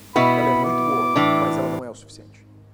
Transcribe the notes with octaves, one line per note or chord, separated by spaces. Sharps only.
B2 B3 E4 B5
D6
A2 E3 D4